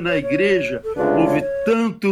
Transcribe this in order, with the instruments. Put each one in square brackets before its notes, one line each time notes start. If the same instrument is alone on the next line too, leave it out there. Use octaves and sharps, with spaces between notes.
[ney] C#5
C#5
A4
[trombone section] D2 C#3 G#3 D4 F4 [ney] B4
[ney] C#5
C#5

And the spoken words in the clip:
na igreja houve tanto